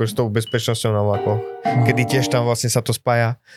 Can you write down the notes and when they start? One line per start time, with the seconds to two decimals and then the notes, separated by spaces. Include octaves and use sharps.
0.47 F#7
1.14 G4 A#4 F#5
1.65 B2 D3 A3 F5 G5
2.10 D4 A#4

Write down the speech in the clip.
s tou bezpečnosťou na vlakoch. Aha. Kedy tiež tam vlastne sa to spája